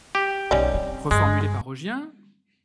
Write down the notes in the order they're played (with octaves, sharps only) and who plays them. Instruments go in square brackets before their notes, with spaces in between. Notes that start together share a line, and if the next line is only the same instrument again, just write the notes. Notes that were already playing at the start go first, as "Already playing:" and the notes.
[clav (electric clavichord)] G4
[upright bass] B1 [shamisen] G3 C#4 D#4
[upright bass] C4
[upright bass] G2 [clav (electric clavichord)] G#3